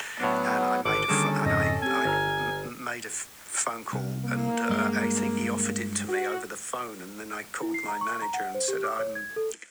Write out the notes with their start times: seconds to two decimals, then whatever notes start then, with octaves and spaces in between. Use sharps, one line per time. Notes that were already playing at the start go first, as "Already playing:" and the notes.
0.20 A2 F#3 B3 C#4 D4
0.85 G#1 D3 F#5 D6
1.08 D3 D#3 G3 A#3 C#4 F#4 G#4 A4
1.46 F2 G#2 C#3 D#5
1.83 C4 G4 G#5
2.05 G1 A#5 F6 G#6
3.93 C2
4.26 A#3
4.69 G2 G#3
6.08 F#4
7.62 E4
7.74 C7
7.88 A#5
8.01 C#6
8.22 A#5
8.34 F#5
8.54 C5
8.68 G4
8.84 D6
8.99 C#5
9.15 G#6
9.36 A4